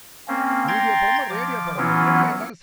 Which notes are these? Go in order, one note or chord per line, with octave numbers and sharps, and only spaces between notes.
A#3 C4 C#4
G5 A#5 C6 G#6 A6
F3 D6
E3 F#3 B3 C#4 E4 F4